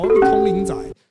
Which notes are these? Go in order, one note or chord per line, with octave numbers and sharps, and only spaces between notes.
F#4
A4
G4
C#4